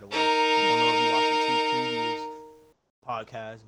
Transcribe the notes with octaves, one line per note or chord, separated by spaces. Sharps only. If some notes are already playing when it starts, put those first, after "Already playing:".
D#4 A#4